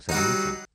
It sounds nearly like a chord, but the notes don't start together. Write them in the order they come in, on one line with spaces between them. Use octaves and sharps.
D#4 F#4 G3 F#3